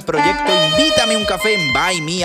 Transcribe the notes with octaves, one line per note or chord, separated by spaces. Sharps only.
D4
D#5
C6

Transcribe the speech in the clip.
proyecto, invítame un café en Buy Me